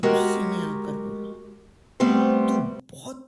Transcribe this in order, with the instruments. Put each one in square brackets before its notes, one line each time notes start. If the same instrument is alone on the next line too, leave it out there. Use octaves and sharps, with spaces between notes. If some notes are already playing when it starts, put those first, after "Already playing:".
[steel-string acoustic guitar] G#3 F#4 G4 A#4
G3 A3 B3 C4 C5